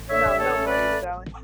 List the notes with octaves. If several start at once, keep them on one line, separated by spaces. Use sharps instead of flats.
D3 C#5 E5
A4 C#5
A3 C#4
B4 D5